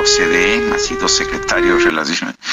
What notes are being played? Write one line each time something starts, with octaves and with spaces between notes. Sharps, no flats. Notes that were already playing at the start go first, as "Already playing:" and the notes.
Already playing: G#4
G4
F4